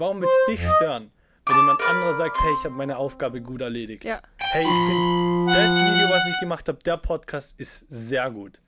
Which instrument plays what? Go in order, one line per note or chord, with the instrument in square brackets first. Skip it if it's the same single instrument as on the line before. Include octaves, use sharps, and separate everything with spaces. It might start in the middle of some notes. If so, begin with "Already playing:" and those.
[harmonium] C5
F2
D#5
[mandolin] A5 B5 D6
A#4 B4 D5
C4 C6
[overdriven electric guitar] G5
[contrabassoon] F3 [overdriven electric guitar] B5 C6
[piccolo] F#5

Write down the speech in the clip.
Warum wird es dich stören, wenn jemand anderer sagt, hey, ich habe meine Aufgabe gut erledigt? Ja. Hey, ich finde, das Video, was ich gemacht habe, der Podcast ist sehr gut.